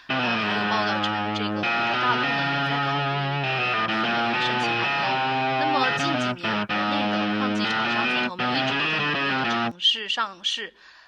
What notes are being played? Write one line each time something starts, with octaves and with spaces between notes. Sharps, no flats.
C3
B2
A#2
A2
G#2
A#2
B2
C#3
C3
B2
A2
A2
A#2
B2
A#2
C#3
C3
C#3
C#3
B2
A2
G#2
G#2
A2
A#2
B2
B2
C3
C#3
D3
D#3
D3
C#3
C3
A#2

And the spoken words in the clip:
呃，还有报道称，这个比特大陆呢，也在考虑 呃赴美申请 IPO。那么近几年，国内的矿机厂商巨头们一直都在努力的尝试上市，